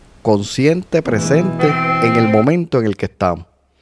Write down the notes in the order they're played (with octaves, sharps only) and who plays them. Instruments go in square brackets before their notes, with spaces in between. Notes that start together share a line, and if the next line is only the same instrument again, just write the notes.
[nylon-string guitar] E2
B2 E3
[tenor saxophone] C4